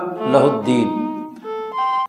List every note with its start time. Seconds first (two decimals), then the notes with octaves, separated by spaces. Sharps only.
0.18 A3
0.64 D#4
1.43 A4
1.74 G5 C6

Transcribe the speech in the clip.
لہ الدین،